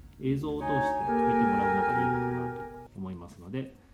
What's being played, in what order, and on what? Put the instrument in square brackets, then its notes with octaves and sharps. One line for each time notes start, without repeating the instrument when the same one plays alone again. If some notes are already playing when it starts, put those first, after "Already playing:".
[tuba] D2
[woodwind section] D#4 C#5 [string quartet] G#5
[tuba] A#3 [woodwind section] G4 A4 A#4
[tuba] B2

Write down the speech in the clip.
映像を通して見てもらうのがいいのかなと思いますので、